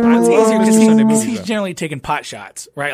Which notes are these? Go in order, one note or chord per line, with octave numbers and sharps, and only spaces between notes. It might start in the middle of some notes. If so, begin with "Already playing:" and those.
Already playing: A#3
A3